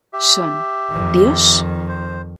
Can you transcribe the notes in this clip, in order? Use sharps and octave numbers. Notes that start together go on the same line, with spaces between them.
G4 E5
F2 D#3
C5